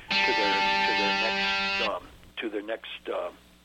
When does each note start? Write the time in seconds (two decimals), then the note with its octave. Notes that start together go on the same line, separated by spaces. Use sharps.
0.12 G3 A5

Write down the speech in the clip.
to their to their next um, to their next uh,